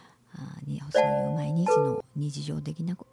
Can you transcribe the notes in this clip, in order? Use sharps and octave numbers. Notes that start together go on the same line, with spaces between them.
C5 D5 E5 F#5 A5
A4 B4 A5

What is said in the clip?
あそういう毎日の日常的な